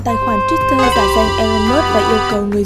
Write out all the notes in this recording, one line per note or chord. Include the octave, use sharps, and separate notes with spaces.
C5
G#4 F#5
G4 B5
B3